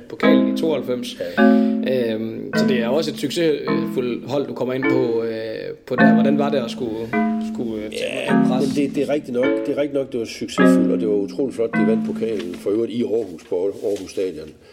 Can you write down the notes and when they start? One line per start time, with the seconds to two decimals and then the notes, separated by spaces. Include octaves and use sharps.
0.23 G#3 C4 E4 C5 D#5
1.38 A3 C4 F#4 C#5
2.53 E3 A3 D#4 A4 D#5
3.68 E3 G#3 C#4 E4
4.83 C#4 E4 A4
5.98 E3 A3 C#4
7.13 A3 D#4 G#4
8.28 D#3 F#3 A3 C4 F#4
9.43 C#4 E4 A4 C#5
10.58 F#3 C4 F#4 C5 D#5
11.73 E3 A3 D#4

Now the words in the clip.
pokalen i 92. Ja. Øhm, så det er også et succesfuldt hold, du kommer ind på, øh, på der. Hvordan var det at skulle, skulle tage ja, det pres? Men det, det, er rigtigt nok, det er rigtigt nok, det var succesfuldt, og det var utroligt flot, de vandt pokalen for øvrigt i Aarhus på Aarhus Stadion.